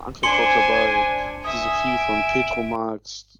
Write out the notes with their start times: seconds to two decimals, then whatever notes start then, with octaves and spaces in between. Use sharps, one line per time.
0.23 D4 C5 G#5 C6 C#7 G7
1.44 E5 G#5 D#6
1.87 D7